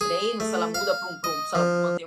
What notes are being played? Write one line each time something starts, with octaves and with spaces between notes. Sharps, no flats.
G#4
A3
F5
D#5
F3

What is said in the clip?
treinos, se ela muda para um, um. Se ela mantém